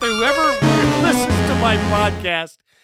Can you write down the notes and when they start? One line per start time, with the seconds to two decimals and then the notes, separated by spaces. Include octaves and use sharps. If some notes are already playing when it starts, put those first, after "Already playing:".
0.02 D6 F6
0.27 C#5
0.62 C#3 A3 D#4
0.80 C3 D4
1.06 B3
1.30 F2 G#3